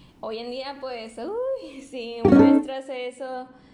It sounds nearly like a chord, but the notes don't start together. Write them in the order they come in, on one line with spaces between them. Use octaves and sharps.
G4 F#4 C#4 D#4 A4